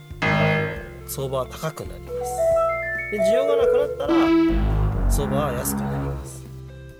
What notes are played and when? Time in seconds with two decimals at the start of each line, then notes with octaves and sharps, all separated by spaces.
0.22 G#1
2.09 B4
2.21 F#5
2.38 E5
2.56 E6
2.69 C7
2.82 A6
2.98 C#7
3.19 E5
3.31 A#4
3.47 A4
3.61 B4
4.09 E4
4.49 G#1
4.95 F#1
5.18 C#2